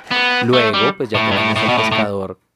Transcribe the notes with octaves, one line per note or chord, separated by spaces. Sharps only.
B3
A3
G3
A2
G2
A2
A2
B2
A2
A2